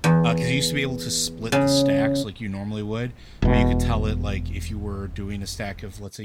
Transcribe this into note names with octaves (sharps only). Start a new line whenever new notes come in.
E2
C#3
E1 B2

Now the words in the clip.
because you used to be able to split the stacks like you normally would, but you could tell it like if you were doing a stack of let's say